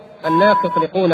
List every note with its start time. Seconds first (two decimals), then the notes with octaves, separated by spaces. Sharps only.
0.25 B5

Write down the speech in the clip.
الناس يطلقون